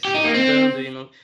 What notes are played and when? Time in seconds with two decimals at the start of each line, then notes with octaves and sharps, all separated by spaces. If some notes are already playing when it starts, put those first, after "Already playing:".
0.05 G4
0.15 D#4
0.24 A#3
0.34 C4